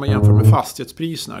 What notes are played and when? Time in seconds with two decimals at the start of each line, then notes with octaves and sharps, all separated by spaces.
0.08 G#2
0.22 G#2
0.37 A2